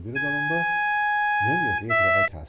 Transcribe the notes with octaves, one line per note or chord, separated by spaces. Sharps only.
G#5
E5